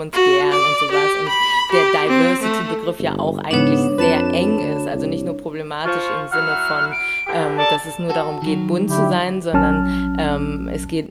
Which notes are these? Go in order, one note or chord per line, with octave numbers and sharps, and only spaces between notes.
F#4
D5
G4
B5
G4
C4
A3
G1
G#2 C#3 B3 D4 C#5 E7
F2 B4 A5 E7
D2
C2
F3 F4 C#6
F#3 E4 F#5 F6
D7
D3 E3 G4
A4 A#4 D5 A5
F#4 A4
D#3 F#3
D3 E4 G4
A#1 F#3 C#4 A5 F6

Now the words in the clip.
uns gern und sowas. Und der Diversity-Begriff ja auch eigentlich sehr eng ist. Also nicht nur problematisch im Sinne von, ähm, dass es nur darum geht, bunt zu sein, sondern ähm, es geht